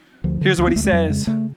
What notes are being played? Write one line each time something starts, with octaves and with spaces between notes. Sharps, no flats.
D2 F3
D3
D2
B3
D2 A3
G#3
F2 F#3
C#3 G#3
C#3 A3